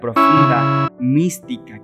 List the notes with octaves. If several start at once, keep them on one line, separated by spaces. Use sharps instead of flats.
C#4 E4
C#3
C#3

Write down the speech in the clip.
profunda mística